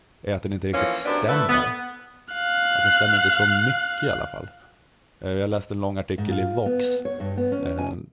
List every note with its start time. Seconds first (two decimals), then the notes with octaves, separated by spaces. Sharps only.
0.74 E3 F3 A#3 C#4
1.05 F#2 C3 B3 D4
1.28 A3 E4 A4 B4
1.49 B3
2.34 F5 F#6
6.18 G#2
6.31 F4
6.66 B3
7.05 C#5
7.20 G2
7.37 B3
7.52 C#4
7.78 G#5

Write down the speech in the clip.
är att den inte riktigt stämmer. Att den stämmer inte så mycket i alla fall. Eh, jag läste en lång artikel i Vox, eh, en